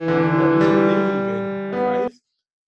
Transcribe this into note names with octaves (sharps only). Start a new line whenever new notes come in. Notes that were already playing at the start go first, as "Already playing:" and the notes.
Already playing: E3
D3
E3
E3
G3
B3